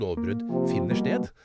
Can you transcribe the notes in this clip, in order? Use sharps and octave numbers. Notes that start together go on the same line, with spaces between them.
A#3
C3 F3
B2 G3 A#3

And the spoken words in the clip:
lovbrudd finner sted,